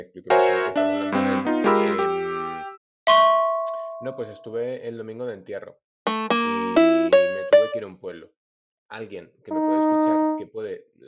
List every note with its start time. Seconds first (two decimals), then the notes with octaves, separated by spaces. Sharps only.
0.30 F#4 A#4 C5 C#5 E5 G#5
0.76 D4 E5
1.12 G2 C4
1.45 B3 D#4 F4
1.64 G#3 F4 G4 A#4 B5 E6
1.99 G4
3.07 E5 C6 C#6
6.07 A3
6.30 A#3
6.76 E4
7.13 C#5
7.53 D5
9.52 D#4